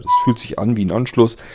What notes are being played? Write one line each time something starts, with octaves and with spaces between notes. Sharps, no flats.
B5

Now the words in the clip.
Das fühlt sich an wie ein Anschluss,